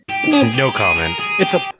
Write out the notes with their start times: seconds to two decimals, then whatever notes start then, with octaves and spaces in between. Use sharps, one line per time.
0.09 G4
0.32 G#4
0.54 G4
0.75 G#4
0.98 A#4
1.19 G#4
1.42 G4